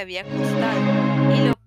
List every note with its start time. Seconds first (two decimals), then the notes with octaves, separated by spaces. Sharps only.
0.20 C#3 G#3 C4 D#4 C#5
0.49 C5